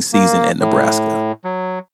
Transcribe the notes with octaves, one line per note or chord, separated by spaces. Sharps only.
A#3
A2
F#3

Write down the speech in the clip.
season at Nebraska.